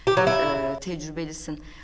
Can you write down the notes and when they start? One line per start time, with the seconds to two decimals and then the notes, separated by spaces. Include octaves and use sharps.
0.07 G4
0.17 F#3
0.27 E4